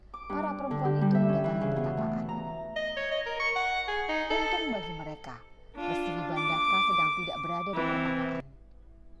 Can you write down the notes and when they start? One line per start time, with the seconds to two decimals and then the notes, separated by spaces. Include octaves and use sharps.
0.14 D6
0.29 G2
0.71 D3
0.85 G4
1.01 G3
1.15 E5
1.29 C#4
1.44 E3
1.61 C#3
1.76 B2
1.97 A3
2.29 A#5
2.76 D#5
2.97 C#5
3.11 D#5
3.26 A#4
3.40 C#6
3.56 F#5
3.88 G#4
4.09 D#4
4.30 A4
5.75 D4 F4
6.36 D6
7.74 E3 C4